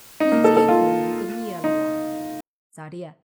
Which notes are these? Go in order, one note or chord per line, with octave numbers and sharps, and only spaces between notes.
D#4
A#3
A4
A4
F4
D#4